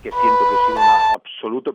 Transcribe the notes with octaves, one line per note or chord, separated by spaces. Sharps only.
B4
A5